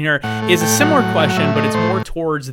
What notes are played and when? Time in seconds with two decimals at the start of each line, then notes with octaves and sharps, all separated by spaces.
0.23 A2 F#5
0.42 A3
0.61 A2 G5
0.80 F#3 F#5
0.99 A2
1.18 F#3
1.30 F#5
1.37 A2 E5
1.55 A3 D#5
1.74 A2 C5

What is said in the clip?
here is a similar question, but it's more towards